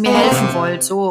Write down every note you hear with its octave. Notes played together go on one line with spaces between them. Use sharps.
B3
A#3
C4
C3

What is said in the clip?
mir helfen wollt. So.